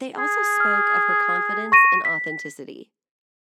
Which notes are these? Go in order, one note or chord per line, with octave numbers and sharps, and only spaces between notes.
G#4
F6
C#6 A#6 D#7
B6